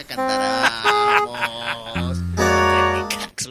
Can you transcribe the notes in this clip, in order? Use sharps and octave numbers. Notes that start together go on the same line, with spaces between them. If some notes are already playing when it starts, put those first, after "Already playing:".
C4
G#4
F2
G#3 A#3 D4 F#4 C#5 D5 A#5